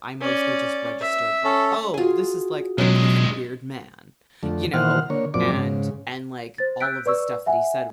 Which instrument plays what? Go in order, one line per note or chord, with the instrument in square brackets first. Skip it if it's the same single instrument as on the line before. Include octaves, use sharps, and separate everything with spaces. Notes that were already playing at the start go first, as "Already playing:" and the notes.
[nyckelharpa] C#4 D5
E5
[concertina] C#4 A4
[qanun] F4 G#5 [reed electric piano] F#4 G#4
[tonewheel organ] B2 [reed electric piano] F#3 [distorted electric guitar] G#3 D4 [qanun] C#4 G5
[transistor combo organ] F2 D3 A3
A#2 D#3 E3 C5 F#5 F6
D3 A#3 C#5
F#2 A#2 F3 C4 D5 D6
G#2 C#3
[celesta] C5 A6
E6 F#6 G6 B6 D7
B4 D5 C#6 E6
E5 F#5 G#5